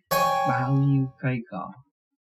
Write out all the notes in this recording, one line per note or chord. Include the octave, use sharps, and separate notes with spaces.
C#5 G5 G#5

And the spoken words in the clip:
bao nhiêu cây cỏ,